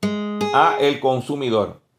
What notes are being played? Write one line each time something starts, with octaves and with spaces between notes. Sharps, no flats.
G#3
G#4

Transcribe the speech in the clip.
a el consumidor.